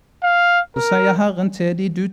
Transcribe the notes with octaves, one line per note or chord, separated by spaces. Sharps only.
F5
A#4